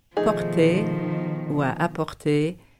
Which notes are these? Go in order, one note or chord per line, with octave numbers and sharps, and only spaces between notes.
B2 D#3 F3 A3 D#4 G#4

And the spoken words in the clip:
porter ou à apporter